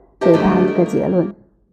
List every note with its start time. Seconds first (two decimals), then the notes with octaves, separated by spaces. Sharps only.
0.21 G4 C5 D#5 E5 A5
0.33 D3 D#3 G3 A3
0.68 A#4
0.86 A#3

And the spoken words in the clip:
给他一个结论。